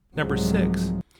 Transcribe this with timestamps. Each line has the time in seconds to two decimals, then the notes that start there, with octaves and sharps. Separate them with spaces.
0.17 C2 G#2 F3 F#3 G#3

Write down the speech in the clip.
Number six